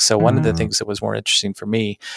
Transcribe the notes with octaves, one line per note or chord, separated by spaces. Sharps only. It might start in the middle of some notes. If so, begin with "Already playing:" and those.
E3
A2
D#3
E2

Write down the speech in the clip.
So one of the things that was more interesting for me